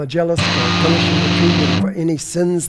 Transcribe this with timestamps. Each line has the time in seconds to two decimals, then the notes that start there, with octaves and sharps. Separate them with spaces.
0.38 G2 F3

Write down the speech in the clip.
a jealous God, punishing the children for any sins